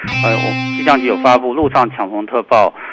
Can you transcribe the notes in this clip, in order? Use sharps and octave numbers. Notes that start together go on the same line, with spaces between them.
A2
B3
B2 C4
C3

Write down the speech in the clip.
呃我。气象局有发布陆上强风特报，